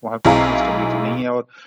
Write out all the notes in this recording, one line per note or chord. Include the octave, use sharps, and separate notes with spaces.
B1 C4 E4 G#4 F5 A#5